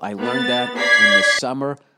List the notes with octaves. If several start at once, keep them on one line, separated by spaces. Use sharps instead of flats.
B3 A6
D5 G#6 B6 C7